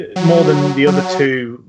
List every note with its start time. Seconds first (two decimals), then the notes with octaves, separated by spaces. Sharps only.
0.16 F#3
0.87 F#3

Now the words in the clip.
more than the other two,